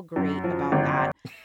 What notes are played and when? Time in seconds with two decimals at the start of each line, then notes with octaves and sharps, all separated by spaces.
0.16 F#2
0.44 F3
0.72 G1